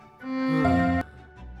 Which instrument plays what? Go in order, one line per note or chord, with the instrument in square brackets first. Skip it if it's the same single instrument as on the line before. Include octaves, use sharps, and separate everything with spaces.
[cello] C4
[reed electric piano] F2 [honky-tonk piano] F5